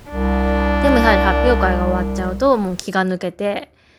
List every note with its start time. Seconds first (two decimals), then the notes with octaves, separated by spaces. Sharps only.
0.12 C2 D4